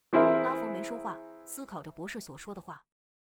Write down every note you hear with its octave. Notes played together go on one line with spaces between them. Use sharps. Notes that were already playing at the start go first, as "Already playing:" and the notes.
E3 C4 E4 G#4 A#4 E5